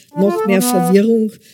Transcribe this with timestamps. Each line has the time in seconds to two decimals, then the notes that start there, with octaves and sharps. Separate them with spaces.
0.14 D4
0.24 F4
0.35 A4
0.46 A#3
0.56 B3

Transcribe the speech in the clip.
noch mehr Verwirrung